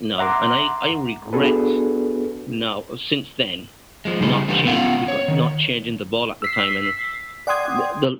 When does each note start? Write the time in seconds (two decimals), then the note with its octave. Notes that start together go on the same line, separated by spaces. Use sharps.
0.18 E5 F#5 A#5 C6 D6
1.33 B3 D4 F#4 G#4 A4 B4
4.05 F3 G#3
4.21 C#3 G3 D#4 G#4
4.48 D3 E3 G4 B4
4.65 B3 C#4 F4 F5 F#5
5.08 C#5
5.28 D#3
6.42 E6 B6 C7
7.47 D5 F#5 G5 C6 D#6 G#6